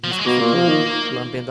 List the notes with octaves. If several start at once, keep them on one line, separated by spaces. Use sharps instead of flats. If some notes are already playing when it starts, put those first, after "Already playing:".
F3
F#3
G#3
B2 A#3
A#2
F3
D#3